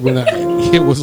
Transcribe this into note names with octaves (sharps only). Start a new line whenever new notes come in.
D#2 C#3 F3 F4